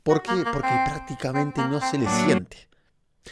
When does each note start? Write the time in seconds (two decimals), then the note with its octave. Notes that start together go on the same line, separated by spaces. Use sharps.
0.10 F#4
0.28 A#3
0.45 A#3
0.63 C4
1.34 C4
1.58 A#3
1.82 C4
2.05 A2 F#3 A#3 D4 F#4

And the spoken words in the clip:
¿Por qué? Porque prácticamente no se les siente.